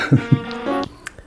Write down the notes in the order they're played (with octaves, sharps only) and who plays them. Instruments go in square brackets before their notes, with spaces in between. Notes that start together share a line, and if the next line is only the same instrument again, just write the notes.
[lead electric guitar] A#3
A#3 B3
[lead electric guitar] G#2 F5 [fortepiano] C#4 F#4